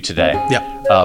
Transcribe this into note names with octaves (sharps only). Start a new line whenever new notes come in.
C4
C#4 G#4
C#5